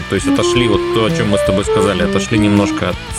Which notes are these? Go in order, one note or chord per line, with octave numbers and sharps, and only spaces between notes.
C#4
F4
E3
D5
A4
G3
D#4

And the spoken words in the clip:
То есть отошли, вот то, о чем мы с тобой сказали, отошли немножко от